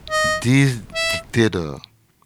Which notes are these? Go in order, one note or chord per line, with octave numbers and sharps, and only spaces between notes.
D#5
E5